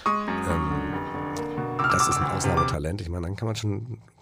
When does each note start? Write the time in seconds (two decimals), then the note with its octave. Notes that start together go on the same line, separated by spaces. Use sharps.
0.06 G#3 C#6 D#6
0.28 F#2
0.50 F#2
0.71 D3
0.93 F1
1.14 D3
1.36 A#3
1.58 B2
1.79 C#2 D6 E6
1.84 F6
1.90 D6 E6
2.00 C#2 D6 E6
2.11 D6 E6
2.22 D2
2.44 C3
2.57 D6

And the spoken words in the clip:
ähm, das ist ein Ausnahmetalent, ich meine, dann kann man schon,